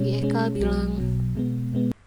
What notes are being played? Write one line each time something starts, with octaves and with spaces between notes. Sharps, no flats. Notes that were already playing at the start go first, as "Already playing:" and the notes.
Already playing: B2 G#3 C#4
B2 G#3 C#4
B1 B2 F#3
B1 B2 F#3
B2 G#3 B3
B2 G#3 B3